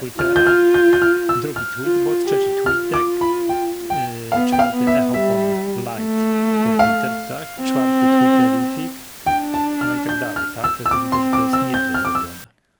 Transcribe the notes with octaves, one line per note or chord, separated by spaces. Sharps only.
F4 F6
G6
F6
G6
G6
F6
E6
F6
F4
G4
F4 F6
D6
B5
G5
G5
B3 F5
G5
F5
B3
E5
G3 E5
A3
F5
C4
D4 G5
A5
F6
G6
F6
E6
E6
C4 D6
C6
D6
E6
G6
F6
D6
E6